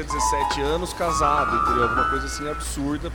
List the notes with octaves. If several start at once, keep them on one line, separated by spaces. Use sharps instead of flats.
C6
A5 B5
G#5 A#5
C#6 D#6
D6 E6
D#6 F6
D#6
D6 E6
D6 E6
D#6 F6
E6 F#6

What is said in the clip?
a 17 anos casado, entendeu? Alguma coisa assim absurda